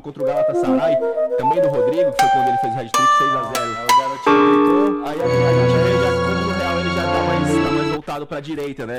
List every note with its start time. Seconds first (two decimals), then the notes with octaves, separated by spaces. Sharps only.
0.20 C5
0.34 D#5
0.53 F4
0.65 C4
0.81 E5
1.00 A#4
1.15 D#5
1.30 B4
1.42 A5
1.56 C#5
1.76 B4
1.96 C#5
2.19 G5
2.94 D5
3.55 E5
3.89 B5
4.27 D4 G#4 A#4 A5 C#6 D6
5.20 F2 B2 B4 C#5 C#7
5.68 C#6 F6
7.02 D3 F3
7.49 E4 A4 E6